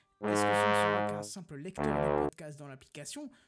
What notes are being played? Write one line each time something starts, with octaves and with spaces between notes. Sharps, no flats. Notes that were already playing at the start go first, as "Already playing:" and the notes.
G#2
D2